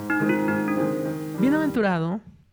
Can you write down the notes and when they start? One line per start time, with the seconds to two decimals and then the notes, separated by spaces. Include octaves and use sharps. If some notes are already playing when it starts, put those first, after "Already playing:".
Already playing: G#2
0.10 D#4
0.20 D#3 G#3 C4
0.29 F4
0.48 G#2 D#4
0.68 D4
0.77 D#3 G#3 C4
1.05 D#3
1.34 G3 D4